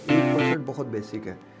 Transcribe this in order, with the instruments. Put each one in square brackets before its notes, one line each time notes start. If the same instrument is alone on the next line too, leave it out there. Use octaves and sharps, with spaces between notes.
[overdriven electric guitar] C3 [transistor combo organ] D4 F4
[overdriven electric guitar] C3 [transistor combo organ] F4 A4